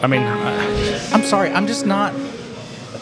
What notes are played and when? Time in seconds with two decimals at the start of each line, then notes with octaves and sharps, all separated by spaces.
0.13 G#3 G#4
1.12 C#4